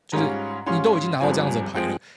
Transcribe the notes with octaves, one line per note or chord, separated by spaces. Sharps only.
G#2 G3 C#4 F4 A#5
G#2 G3 C#4 F4 C6
C6
G1 G2 F3 G#3 C4 G#5
F3 G#3 C4 G5